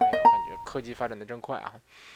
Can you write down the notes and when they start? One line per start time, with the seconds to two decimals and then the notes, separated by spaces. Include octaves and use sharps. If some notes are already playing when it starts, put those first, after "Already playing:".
0.01 F#5
0.13 D#5
0.25 A#5